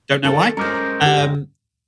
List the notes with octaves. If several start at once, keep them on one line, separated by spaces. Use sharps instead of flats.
D#3 A4
G#3 C#4 G#4 A#4 C5 A#5 D6
G4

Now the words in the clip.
Don't know why, um,